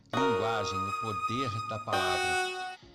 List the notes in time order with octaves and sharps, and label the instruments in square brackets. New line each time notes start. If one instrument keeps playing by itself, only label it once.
[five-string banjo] F#4 A#4 [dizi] D#6
[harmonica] F#4 [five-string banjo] G5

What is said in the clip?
Linguagem, o poder da palavra.